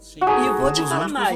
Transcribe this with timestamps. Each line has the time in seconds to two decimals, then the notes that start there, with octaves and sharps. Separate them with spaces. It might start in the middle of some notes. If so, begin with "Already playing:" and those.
0.21 F#4
0.27 A3 D#4 G#4